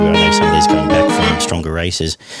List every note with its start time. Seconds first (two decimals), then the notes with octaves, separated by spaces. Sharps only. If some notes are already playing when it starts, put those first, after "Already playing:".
Already playing: G#3
0.14 A#4
0.42 G#4
0.69 D#4
0.90 C#4
1.09 A#3
1.22 G#3
1.30 A#3